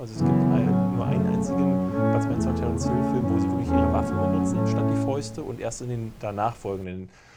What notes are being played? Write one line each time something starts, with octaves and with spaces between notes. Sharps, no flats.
F#2 C#3 E3 B3
A2 F#3 C#4
F#2 C#3 A3
F#2 F#3 C#4
A2 A3 C#4
E2 E3 A3
C#3 A3 C#4
F#2 E3 C#4
E2 B2 A3 C#4
F#2 F#3 A3 C#4
A2 A3 C#4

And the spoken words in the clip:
Also es gibt nur einen einzigen Bud Spencer und Terence Hill Film, wo sie wirklich ihre Waffen benutzen statt die Fäuste und erst in den danach folgenden,